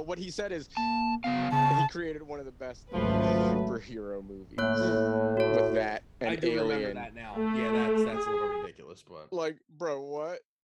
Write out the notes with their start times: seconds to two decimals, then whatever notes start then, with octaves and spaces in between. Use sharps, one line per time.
0.77 A#3 A5
1.24 C#3 F#3 B3 F5
1.52 C#3 A5
2.94 G#1 C#2 F3 F#3 A3 B4
4.58 A2 A#3 C#5 F#6
5.37 F#4 C#5
7.34 A3
8.15 G#4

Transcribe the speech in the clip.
What he said is he created one of the best superhero movies Mm. with that and I do Alien. remember that now. Yeah, that's that's a little ridiculous, but Like, bro, what?